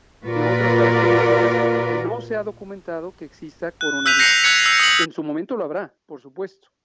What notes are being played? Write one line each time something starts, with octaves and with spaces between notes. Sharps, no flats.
A#2 F4 F#4 A#4 B4 D5
F#6
E6 F#6 G6 B6 D#7 F7
G6 A#6 C7 C#7 F7
E6 F#6 G#6 C#7 F7
E6
D#6 F#7